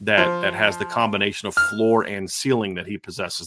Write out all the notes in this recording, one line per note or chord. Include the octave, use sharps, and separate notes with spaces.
F3
F6